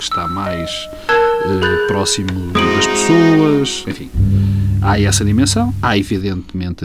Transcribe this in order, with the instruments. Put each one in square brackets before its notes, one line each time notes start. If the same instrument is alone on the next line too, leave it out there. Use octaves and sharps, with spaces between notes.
[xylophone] E6
D#5
A#4 A5 E6 F#6 G#6
G#4 B5 F#6 G6 A6
[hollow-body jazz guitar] G#3 C4 E4 [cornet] D#4 [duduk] F#4 [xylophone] D#6 D7 F#7
[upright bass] C#2 G2